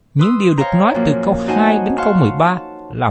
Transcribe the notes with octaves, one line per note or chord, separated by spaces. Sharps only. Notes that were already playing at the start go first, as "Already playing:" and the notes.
B4 C6 D#6 E6
C5 C#5 F5 G5 A#5
F#2 A#2 F3 A#3
D#4 F#4 C5 F#5 G#5 A5
F5 F#5 A5 C6 C#6 F6
A5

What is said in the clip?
những điều được nói từ câu 2 đến câu 13 là